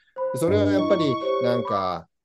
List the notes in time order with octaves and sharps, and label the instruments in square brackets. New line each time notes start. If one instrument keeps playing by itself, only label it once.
[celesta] C5 B5
[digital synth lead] G2 [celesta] D#5
[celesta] E4 D#5 [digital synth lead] C#6
[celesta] G4 C5 C#5
B5 D6